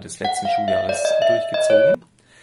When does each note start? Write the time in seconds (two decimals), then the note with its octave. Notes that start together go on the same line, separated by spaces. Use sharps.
0.25 F#5
0.45 F5
0.68 E5
0.89 D5
1.05 D#5
1.22 E5
1.54 D#5
1.70 C#5